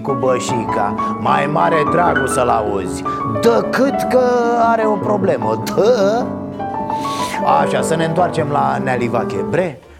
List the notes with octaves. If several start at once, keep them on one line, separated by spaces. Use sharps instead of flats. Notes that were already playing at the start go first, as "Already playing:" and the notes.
Already playing: A2
C#4 C#6
G3 C#6
B1 A5
B1 B5
A2
C#6
A2
G3 D6
D3
B5
D3
C#6
E2 D6
E6
E2
F#6
E2 E6
E1
F#3
C#3
C#3 D6
C#6
C#3
D5
C#3 C#5
A1 D5
G3 F#5
E5
A1
A2
D4
A1
C#4 B5
B2
B2
G3 A5
C#2
G3
C#3
G1
C#3
G1 G5
A5
G1
A5
C#3
C#6
G1 B5
A5
G3 D5
C#5
G3 B4
G1 A4
E3
G1
B2
C#2
G3
B2
C#2 G4
C#2 A4